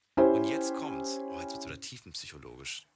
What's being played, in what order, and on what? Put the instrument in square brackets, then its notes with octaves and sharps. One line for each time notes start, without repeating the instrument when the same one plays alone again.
[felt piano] C#4 E4 G4 C5